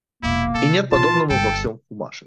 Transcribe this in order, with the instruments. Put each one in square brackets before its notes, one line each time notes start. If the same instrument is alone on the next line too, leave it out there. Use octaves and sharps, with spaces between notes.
[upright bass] E1 A#1 [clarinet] A#3 [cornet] E4
[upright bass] C3 [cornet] A4
[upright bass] A#2 E3 [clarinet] F4 [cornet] A5
[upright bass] G1 G2 [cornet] A4 [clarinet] G5